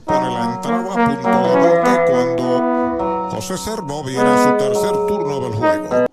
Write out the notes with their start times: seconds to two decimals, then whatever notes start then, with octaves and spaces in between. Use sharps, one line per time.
0.08 F#3 D#4
0.37 A#3
0.66 A#3
0.96 A#3
1.24 F#3 A#3
1.44 E3
1.54 C#4
1.64 E3
1.83 B3
2.13 B3
2.41 B3
2.99 F#3
4.17 G#3 B3
4.75 F#3
5.62 D#4
5.91 B2